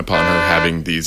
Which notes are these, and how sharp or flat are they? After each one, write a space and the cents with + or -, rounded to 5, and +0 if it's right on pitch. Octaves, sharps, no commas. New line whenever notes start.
D4 +0 C5 -45